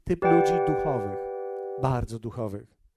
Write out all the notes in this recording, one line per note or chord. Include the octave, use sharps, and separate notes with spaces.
G4 B4 D5 F#5 G5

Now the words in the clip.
typ ludzi duchowych, bardzo duchowych,